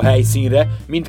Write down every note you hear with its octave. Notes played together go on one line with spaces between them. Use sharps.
A1